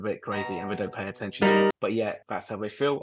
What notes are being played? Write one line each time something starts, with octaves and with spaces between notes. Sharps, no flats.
B2 A#5
G3 D#4 A#4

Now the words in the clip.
bit crazy and they don't pay attention to him but yet that's how they feel